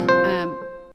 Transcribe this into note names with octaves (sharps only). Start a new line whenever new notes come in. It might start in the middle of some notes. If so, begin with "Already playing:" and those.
Already playing: C2 A#2 F3
C5